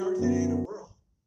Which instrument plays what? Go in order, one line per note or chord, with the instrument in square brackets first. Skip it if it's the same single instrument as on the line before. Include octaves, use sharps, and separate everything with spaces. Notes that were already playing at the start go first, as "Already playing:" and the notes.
Already playing: [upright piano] F#4
[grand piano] F#2 D3 F#3 B3 E4